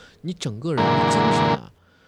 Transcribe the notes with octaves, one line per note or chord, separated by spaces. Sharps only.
F#2 A#2 D3 E3 G#3 A#3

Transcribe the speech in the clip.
你整个人的精神啊